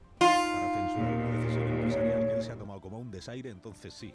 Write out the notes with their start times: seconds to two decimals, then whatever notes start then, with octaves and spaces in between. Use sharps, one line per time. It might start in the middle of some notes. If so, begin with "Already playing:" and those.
0.21 D#4 F4
0.95 D#2 A#2
1.90 C#5